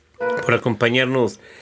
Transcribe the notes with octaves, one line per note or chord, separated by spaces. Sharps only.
A#3 F4 A#4 B4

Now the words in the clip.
por acompañarnos